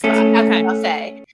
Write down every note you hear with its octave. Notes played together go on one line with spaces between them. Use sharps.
A3 C#4